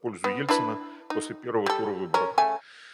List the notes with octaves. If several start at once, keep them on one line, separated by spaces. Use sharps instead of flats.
B3
D4 E4 B4
D#4
G3 A4
C#4 A#4
C#3 A3 G#5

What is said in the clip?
пользу Ельцина после первого тура выборов.